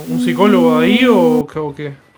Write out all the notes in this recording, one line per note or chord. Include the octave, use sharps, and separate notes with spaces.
B3
B3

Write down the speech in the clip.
¿Un psicólogo ahí o, qué- o qué?